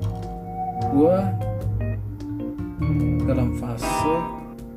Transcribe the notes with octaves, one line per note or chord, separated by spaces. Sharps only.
F#5
F#2 A#2 A#3
G#2
D4
D#2 A#2 D#3 D4 C#6 C#7
E3 D#4 G4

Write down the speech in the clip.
Gue dalam fase